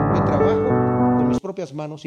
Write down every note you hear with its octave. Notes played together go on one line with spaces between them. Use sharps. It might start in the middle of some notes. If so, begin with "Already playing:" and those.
Already playing: A1 D3
G2
A4
B2
B3